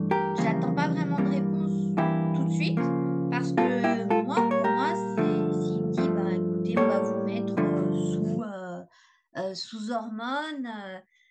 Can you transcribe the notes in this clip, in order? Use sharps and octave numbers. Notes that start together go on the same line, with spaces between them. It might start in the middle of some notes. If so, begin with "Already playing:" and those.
Already playing: G2 E3 A3
G4 A#4
F2 C#3 E3 G3 A#3
G2 E3 G3 A#3
G2 E3 A#3 E4 G4
C#3 F3 A#3
A#2 G3 A#3 F4 A4
E4 G4
F4 A4
A#2 G3 A#3 A#4
C#5
G4 A#4
G2 D3 F3 A3
G2 F3 A3
A2 G3 A#3 A4 C#5
G2 D3 F3 A3